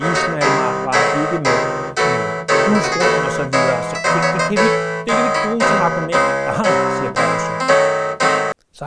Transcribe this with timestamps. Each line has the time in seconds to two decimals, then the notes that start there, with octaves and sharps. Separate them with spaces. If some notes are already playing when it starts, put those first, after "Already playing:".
Already playing: D#2 C#3 F#3 A3
0.15 D#4 F#4
0.41 C2 C3 D#3 E4 G#4
0.93 G#2 D#3 F#3 A3 E4 G#4
1.45 C#2 C3 D#3 E4 G#4
1.97 F#2 E3 A3 F#4 A4
2.49 C#2 C3 D#3 A3 A4 C#5
2.75 E4
2.84 F#4
2.92 G#4
3.00 D#2 C#3 E3 A3 F#4 A4
3.53 G#2 E3 G#3 C#5 E5
3.95 E5
4.04 E2 C#3 F#3 C5 D#5
4.22 C#5 E5
4.39 C5 D#5
4.56 A2 E3 A3 A4 C#5
5.09 F#2 D#3 G#3
5.35 C#4 E4
5.60 D#2 C#3 E3 C4 D#4
6.12 C#2 C#3 G#3 C4
6.64 C2 C3 F#3 C#4
7.16 A2 E3 G#3 C4
7.60 C4
7.68 F#2 D#3 F#3 A3 C#4
8.20 G#2 D#3 F#3 A3 C4 D#4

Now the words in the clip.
Ismail var, var ikke med, med hustruen og så videre. Så det, det, kan vi ikke, det kan vi ikke bruge som argument. Aha, siger Paulus så. Så